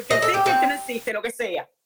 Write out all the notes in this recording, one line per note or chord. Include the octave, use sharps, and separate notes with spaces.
D#5
A4
G4
C4